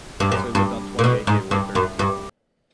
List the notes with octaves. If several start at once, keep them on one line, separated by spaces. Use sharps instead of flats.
G2
F#2
G2
A#2
B2
G#2
G2
F#2
G2